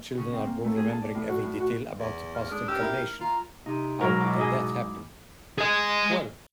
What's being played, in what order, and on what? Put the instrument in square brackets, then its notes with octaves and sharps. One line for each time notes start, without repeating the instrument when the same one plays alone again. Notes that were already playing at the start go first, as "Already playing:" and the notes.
[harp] C#3
C4
A#3
A3
G#4
A5
D5
A2
F#4
A2
F#4
[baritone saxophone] E2
[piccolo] F6
[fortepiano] G#3 [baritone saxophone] D4 [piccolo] D#6
[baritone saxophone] G4 [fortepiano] E6 [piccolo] F6
[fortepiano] A#3 E4 A#4
[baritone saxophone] F4 [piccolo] A#5
[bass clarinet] C3 [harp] D#4
[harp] G#2 F#3 [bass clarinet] B2 [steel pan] A#4
[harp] E4 D6
[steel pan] G#4 D#5
[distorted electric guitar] G#4 D#5